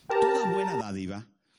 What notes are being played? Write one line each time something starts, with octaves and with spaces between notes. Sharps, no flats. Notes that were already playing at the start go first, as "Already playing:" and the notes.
G4 A#4 A5 A#5